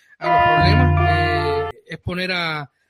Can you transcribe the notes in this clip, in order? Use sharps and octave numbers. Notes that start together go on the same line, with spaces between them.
F4 D#5 B5
F2 D3
F4 D6
A4